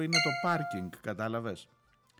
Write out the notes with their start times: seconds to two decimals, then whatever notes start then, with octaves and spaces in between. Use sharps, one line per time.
0.13 F5 F6 C7 C#7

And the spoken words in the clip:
είναι το πάρκινγκ, κατάλαβες.